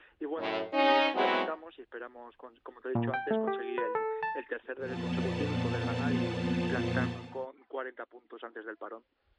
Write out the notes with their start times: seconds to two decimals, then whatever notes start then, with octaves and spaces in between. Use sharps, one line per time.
0.38 F#2 A2
0.73 C#4 D#4
1.14 F#3 G#3 B3 C4 E4 F#4
2.95 A#2
3.14 G5
3.31 A3
3.48 G4
3.78 B4
3.95 A4
4.23 A5
4.77 F2 A#2 F3 B3 A5